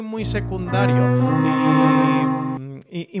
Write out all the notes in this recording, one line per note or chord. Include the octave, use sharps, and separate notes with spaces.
A#1
B2 B3
D#3 C4